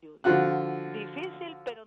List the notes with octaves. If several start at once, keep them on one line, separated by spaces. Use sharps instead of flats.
D3 F3 F4 F#4 F#6